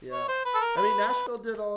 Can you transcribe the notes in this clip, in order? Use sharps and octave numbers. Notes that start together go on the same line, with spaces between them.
C#5
C5
B4
A4
A#4
B4
B4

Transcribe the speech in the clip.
Yeah. I mean, Nashville did all.